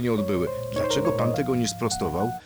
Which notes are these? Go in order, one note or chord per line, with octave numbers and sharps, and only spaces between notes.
G#3 C#5
A#2
C5
A#2
D#4 C#5
C5
G#3 A#4
C#5
A#2 D#5
F3 F5
G#2
G#2
A#3 F#5
F3
F#5